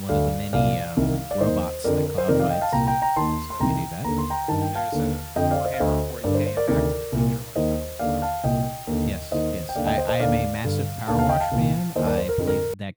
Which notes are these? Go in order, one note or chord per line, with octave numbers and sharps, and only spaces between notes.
D2 D3 D5 F5
C2 A#2 D5 F5
C2 C3 D#3
D5
D#2 D#3 C5 D#5
F2 D3 A#4 D5
A#4
A#4
C5
F2 C3 D#3 A#4 D5
D5 F5
D#5 G5
F5 A5
C2 A#2 G5 A#5
G5 A#5
G5 A#5
D#2 D#3 A5 C6
C6
C2 C3 D#3 G5 A#5
D#2 D3 A#5
C6
G5 A#5
G2 D#3 A5
G5
F5 A5
D#2 D3
F2 D3 D#5 G5
D5 F5
C5 D#5
F5
D2 D3 C5 D#5
G2 D3 A#4 D5
C5
C5
A#4 D5
D2 C3 D#3 A#4 D5
C2 A#2
D#2 D#3 C5 D#5
D#2 D3 D5 F5
F5 A5
C2 A#2 D#5 G5
D#2 D3
D#2 D#3 C5 D#5
G5
D#2 D3 D5 F5
D#5 G5
C5 D#5
C5 D#5
D#2 D3 D5 F5
G2 D3
D#2 D3 F5 A5
F5 A5
D#5 G5
F5 A5
C2 A#2
D#2 D#3 C5 D#5
A#4 D5
C5
A#4
F2 D3
A#4